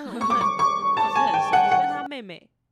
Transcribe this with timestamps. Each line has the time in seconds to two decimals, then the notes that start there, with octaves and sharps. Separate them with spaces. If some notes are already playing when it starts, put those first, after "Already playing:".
0.21 C#6
0.30 D6
0.41 C#6
0.59 C#6
0.97 A5
1.15 G#5
1.34 G5
1.53 F#5
1.71 F#5